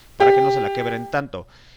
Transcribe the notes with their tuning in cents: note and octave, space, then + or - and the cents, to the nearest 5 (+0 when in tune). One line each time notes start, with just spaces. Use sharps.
G4 +15